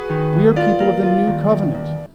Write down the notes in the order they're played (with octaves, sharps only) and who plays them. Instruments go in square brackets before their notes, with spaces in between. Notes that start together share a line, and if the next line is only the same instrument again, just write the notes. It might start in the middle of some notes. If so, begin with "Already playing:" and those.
Already playing: [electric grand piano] F#4 G#4 B4
[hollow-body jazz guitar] D#3
D#2
[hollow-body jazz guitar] F4 [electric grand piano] D5
[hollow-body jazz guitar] A#3
F4
D#2
D#2
D#2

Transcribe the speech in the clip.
We are people of the New Covenant,